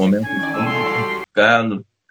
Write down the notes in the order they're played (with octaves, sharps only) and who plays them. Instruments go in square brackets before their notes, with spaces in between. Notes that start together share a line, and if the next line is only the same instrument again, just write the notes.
[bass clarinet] C#4 [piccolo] G#5
[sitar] D#3 D5
[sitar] A2 D4 [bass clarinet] G#3 [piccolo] E6
[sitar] A#2 C#3 A3 [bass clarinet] A4 [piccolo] C6
[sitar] G3 C#4 F#4